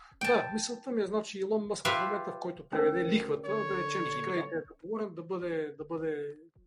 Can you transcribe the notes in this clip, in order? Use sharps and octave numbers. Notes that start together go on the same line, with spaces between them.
G5 A5
F4 G4 B4 E5 F5
D2 C#4 A#4
D3 C#5